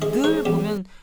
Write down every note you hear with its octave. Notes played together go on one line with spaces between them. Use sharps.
G#3 D#5
G#3 C#5
E2 G4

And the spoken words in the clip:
늘 보면